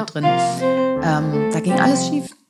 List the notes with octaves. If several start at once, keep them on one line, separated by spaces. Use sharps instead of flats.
C3 F3 A#3 F4 F5
C4 C5
D2 D3 A3 C4
A3 A4
C3 F3 G3 C4 G4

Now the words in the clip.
mit drin. Ähm, da ging alles schief.